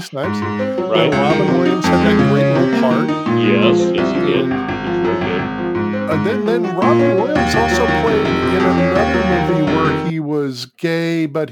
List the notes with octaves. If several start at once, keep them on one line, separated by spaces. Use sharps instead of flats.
G#2
G#2
C4
F#3
F#3
C#2
D#3
C3
D#4
F2
G#3
C#3
C#4
C3
A#3
D#3
D#4
A#2
G#3
F3
C4
C2
F3
C3
G#1
G#1
F3
F#2
G#1
G#1
F3
G#2
C4
G#2
G#3
F3
F#4
A#2
C#4
F#3
D#2
D#2
F#3
D#3
F1
F1
C3
F2
C#4
D#2
F#3
D#3
F#3
F1
D#3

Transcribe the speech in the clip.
Snipes. right? And Robin Yeah. Williams had that great little part. Yes, yes, he did. And it was very good. Uh, then, then Robin Williams also played in another movie where he was gay, but